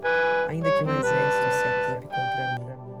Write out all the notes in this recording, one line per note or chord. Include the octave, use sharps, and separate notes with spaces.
B4 G#5
C#5
C4
B4 A5
G5